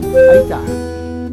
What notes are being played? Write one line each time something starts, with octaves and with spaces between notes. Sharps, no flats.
C5